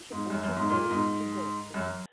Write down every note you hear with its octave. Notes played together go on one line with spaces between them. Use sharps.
G#2
F#2
F#2
G#2
A#2
G#2
F#2